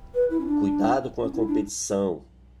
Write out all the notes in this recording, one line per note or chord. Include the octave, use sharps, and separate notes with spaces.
B4
E4
C#4
D4
C#4
E4
D4